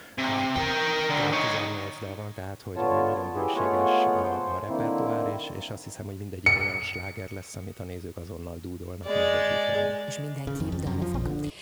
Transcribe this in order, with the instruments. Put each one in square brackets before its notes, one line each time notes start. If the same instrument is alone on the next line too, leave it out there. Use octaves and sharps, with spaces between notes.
[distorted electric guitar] C3
A#4 G5
D2 D3
D#4 C#5
[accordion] D3 B3 F4 C#5 A5
B3 E4 G4 G#4
G#3 A3 B3 F4 C#5 F#5
C5
D3 D#3 A#3 C4 E4
[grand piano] C#7
[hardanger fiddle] G#3 D5
[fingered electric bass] C#3
F2
F2
F#2
F3
A#1
D3